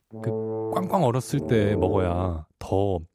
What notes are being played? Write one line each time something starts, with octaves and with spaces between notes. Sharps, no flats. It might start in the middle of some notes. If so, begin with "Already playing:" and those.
A2
D#2 A2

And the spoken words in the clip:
그 꽝꽝 얼었을 때 먹어야 더